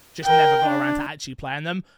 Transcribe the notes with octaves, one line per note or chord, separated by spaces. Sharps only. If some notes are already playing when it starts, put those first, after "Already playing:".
A#4 G5
D4